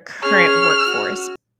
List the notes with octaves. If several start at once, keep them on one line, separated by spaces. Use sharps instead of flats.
C#4 G#4 C#5 F6
F#4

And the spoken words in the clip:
current workforce